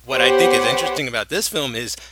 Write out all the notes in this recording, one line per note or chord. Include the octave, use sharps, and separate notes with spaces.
B3 G4 C5 C#5 F#5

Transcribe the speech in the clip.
What I think is interesting about this film is